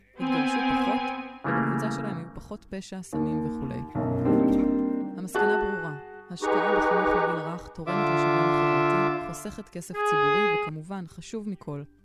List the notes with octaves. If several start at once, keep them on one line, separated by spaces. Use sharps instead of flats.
B3 C4 G#5
C#3 E3 G3 A3 A#3
D#2
B1 F#2
D#3 G3 A#3 C4 D4
F#4 G#4 A5 F#6
D#4 G4 G#4 B4 A#5 C#6
D3 F4 E5 D6
G#4